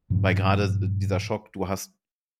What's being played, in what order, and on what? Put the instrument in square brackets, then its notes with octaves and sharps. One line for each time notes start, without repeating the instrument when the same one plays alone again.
[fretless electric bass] G2 A#2 F3 C#4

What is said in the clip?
weil gerade dieser Schock, du hast